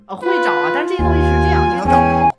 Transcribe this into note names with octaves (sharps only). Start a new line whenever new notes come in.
F4 B4
D#2 G#5
E2 C#4 G5 G#5